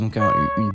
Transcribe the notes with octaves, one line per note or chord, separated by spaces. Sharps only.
C#5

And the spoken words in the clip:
donc un, une